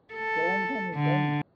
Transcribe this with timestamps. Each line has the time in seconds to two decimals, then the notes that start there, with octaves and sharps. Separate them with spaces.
0.14 A4
0.94 D3